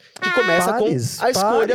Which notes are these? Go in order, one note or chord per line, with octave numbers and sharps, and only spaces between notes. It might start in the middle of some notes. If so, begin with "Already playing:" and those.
F#4
F4
F#4